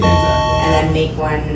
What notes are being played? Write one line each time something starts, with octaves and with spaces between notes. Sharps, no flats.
D#5 A5 C#6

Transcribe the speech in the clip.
yeah exactly And then make one